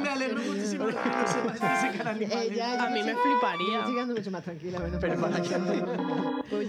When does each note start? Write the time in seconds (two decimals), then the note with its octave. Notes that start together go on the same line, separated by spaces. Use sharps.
0.94 B1
1.61 A3 F4 G5
2.68 F#5
3.15 B4
3.54 D6
4.81 D2 D5
5.05 F3 F4 C5 D#5
5.98 C4 D4 A#4 B4 G#5 B5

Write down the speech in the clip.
Me alegro muchísimo de que no sepas disecar animales. Ella- yo A mí me fliparía. yo estoy quedando mucho más tranquila menos Pero para qué Pues